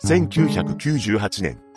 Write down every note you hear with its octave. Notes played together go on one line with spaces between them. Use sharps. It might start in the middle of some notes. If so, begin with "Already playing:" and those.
G2
D3 G3 G#3